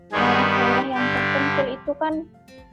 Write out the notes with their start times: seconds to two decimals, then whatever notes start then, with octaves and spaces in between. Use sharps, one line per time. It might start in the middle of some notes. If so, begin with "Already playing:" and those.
0.12 G2 D#3 G3 G#3 B3 G#4
0.53 G4
0.94 G2 D3 G3 G4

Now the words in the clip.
daerah-daerah yang terpencil itu kan